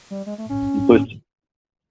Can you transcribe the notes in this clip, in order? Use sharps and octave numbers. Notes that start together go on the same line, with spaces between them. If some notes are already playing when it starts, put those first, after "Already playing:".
G3
G#3
A3
C#4